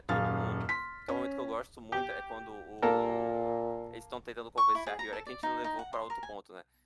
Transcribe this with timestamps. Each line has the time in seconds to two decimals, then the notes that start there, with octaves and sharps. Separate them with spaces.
0.09 D#1 F#2 G#4 F5 F6 A6
0.69 C6 B6
1.08 C#4
1.92 G4
2.82 A#2 A#3 A4 A#4
4.58 C#6
4.75 E4
4.86 G#4
4.99 A#5
5.13 A4
5.26 D5
5.43 D#4
5.64 D#4
5.79 F#5
5.93 C6
6.10 A#4
6.23 G#5